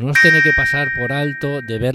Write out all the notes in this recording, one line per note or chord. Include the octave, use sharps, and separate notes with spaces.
G6 A#6 D7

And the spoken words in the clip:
no os tiene que pasar por alto de ver